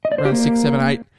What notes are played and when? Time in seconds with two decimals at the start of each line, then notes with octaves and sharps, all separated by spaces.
0.05 D#5
0.12 D5
0.18 C5
0.25 G4
0.32 A#3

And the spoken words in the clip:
round six, seven, eight.